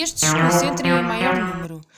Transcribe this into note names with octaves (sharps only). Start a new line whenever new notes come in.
D#3
E3
F3
F3
F#3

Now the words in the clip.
estes se concentrem em maior número,